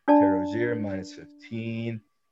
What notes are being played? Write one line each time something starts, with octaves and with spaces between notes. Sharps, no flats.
D4 D5 A5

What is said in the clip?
Terry Rozier, minus 15.